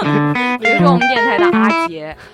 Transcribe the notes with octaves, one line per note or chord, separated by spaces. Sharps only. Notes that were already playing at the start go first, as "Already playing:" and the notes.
D3
B3
F5
F3
G5
A#4
F4
A3
E4